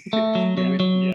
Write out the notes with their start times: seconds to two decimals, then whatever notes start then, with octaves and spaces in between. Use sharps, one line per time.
0.13 A3
0.35 F#3
0.58 F#3
0.80 F#3